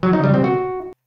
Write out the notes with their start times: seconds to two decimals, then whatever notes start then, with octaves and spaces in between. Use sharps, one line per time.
0.03 F#3
0.13 D#4
0.24 G3
0.34 C4
0.44 F#4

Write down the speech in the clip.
ううん。ん